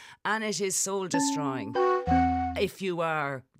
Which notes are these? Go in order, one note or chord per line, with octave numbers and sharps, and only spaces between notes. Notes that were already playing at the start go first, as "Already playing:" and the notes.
C#4 A5
F#4 B4 G5
E2 C4 F#5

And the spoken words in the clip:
And it is soul destroying if you are